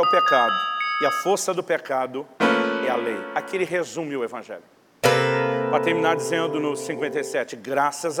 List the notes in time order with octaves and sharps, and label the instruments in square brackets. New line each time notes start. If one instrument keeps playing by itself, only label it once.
[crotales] D#6
G#6
E6
C#7
[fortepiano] F3 A3 A#3 C#4 B4
[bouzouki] C3 A#3 A4 B4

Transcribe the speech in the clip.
o pecado, e a força do pecado é a lei. Aqui ele resume o Evangelho. Para terminar dizendo no 57, graças